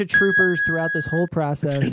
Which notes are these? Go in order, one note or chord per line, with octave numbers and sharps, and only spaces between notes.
G#6